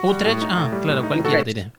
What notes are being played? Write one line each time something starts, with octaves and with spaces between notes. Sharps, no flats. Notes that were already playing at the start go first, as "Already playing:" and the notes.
Already playing: F#4
G3
A2
D#4
A2
G3
A2
D#4
A2
F#4 A4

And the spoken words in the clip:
Utrecht, ah, claro, cualquiera diré.